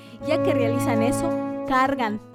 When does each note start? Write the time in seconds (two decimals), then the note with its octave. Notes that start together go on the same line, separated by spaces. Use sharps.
0.22 A2 C#4
1.85 A2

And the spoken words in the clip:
Ya que realizan eso, cargan